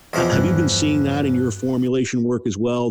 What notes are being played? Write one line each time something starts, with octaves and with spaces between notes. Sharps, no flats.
E2 F3 F4 D#5 D6
G2 F#6